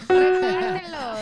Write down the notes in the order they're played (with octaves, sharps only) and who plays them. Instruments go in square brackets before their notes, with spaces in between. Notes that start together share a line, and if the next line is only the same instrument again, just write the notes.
[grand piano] F#4